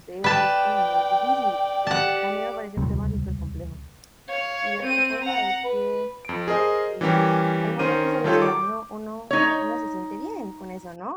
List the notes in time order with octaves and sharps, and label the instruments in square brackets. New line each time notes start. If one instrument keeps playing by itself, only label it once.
[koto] B4 A5 [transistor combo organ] D5 [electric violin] G5
[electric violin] G4 [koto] F#5 A5
[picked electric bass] D#1 C#2 C3 G3
[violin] C#5 F5
C4 D#7
F#5 A#5
[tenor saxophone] B4
[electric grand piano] F2 D7
G#4 A#4 C5 D#5
E3 G3 C#4 G4 A#4
D#3 C#4 A#4 C5 D#7
D#3 G3 F4 A4 C#5 G6
D6
[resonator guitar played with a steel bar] D#4 C#5